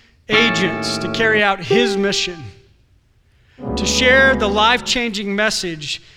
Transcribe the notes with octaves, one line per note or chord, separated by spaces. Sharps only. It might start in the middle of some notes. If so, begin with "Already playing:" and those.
D#2 A2 C#4 A4
G4
D2 C#3 G3 G#3 B3